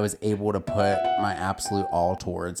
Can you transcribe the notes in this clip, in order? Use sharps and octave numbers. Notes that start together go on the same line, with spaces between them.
E5
F#5
E5
F#5
G5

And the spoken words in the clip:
was able to put my absolute all towards